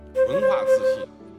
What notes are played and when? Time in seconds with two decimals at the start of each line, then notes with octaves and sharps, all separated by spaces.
0.15 C5
0.32 C#5
0.41 C5
0.67 C5
0.83 C5